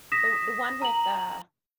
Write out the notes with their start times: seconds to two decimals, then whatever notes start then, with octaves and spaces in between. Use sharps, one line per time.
0.12 D#6 A#6 B6 E7
0.82 A#5 F#7